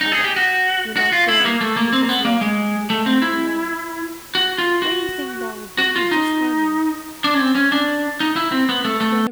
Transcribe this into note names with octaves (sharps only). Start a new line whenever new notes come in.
D#4
G#4
G4
F#4
F#4
F4
E4
B3
A#3
A3
A#3
C4
A#3
B3
A#3
G#3
A3
C4
E4
F#4
F4
F#4
F#4
F4
D#4
D4
C#4
C4
C#4
D4
D#4
E4
C4
B3
A3
A3